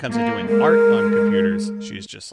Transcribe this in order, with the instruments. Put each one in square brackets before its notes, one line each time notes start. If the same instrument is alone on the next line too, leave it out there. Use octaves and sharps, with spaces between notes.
[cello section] A#3
[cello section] G#3 [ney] A#4